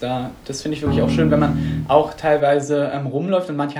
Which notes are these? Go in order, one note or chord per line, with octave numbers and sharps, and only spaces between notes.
D#2 A#2 C#3